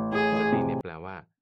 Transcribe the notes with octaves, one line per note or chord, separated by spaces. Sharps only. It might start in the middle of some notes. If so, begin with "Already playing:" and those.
Already playing: A1
A2 G#4
A1
C3